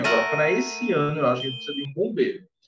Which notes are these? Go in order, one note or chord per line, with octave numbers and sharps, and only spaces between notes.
A3 A#4 F#5 D#7
G7